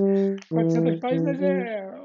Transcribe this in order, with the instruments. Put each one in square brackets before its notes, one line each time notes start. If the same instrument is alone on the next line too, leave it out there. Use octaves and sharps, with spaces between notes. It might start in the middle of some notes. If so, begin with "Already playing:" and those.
Already playing: [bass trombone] G3
E3
E3
F#3